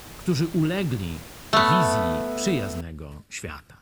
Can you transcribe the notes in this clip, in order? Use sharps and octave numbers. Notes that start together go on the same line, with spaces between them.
A3 B3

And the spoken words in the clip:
którzy ulegli wizji przyjaznego świata.